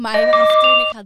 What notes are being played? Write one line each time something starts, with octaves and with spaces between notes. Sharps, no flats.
D#5
D6
D6
F7